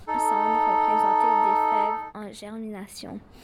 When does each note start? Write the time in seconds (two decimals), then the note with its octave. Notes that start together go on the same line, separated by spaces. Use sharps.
0.07 D#4 A4